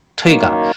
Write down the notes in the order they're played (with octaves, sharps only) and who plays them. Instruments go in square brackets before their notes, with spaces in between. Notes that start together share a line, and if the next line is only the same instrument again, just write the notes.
[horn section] F#2 D#3 A#3